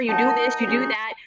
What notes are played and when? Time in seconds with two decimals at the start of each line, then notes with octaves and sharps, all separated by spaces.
0.09 D#4 A#4 F#5 A5
0.37 D#4
0.67 C#4 G#4